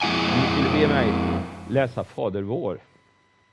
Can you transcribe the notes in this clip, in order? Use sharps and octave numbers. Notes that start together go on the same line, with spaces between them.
F2 G#3 A3 E4 F#5 G#5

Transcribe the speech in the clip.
Om ni skulle be mig läsa Fader vår